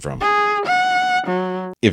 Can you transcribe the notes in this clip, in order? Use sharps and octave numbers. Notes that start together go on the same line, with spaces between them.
G#4
F#5
F#3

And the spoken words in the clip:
from. If